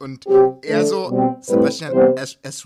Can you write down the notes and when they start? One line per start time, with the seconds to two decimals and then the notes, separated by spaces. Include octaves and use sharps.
0.27 C3 F#3 C4 G4
0.68 D3 A3 D4 A4
1.07 B2 G3 C4
1.48 A2 G3 C4 B4
1.89 C3 E3 G3 B3 C5